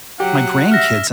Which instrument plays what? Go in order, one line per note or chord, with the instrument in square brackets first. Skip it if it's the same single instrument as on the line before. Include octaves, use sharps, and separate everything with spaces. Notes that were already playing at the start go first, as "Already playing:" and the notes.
[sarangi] F#3 [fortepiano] G4 [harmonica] F#5
[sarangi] E5 [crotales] F6 A#6